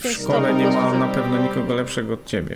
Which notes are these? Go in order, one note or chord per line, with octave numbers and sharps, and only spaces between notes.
C3 G3 D#4 A#4
G3 C4 G4